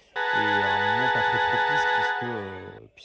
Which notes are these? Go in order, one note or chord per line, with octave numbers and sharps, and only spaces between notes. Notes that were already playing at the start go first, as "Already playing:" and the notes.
G#4 B4 F#5 A5 A#5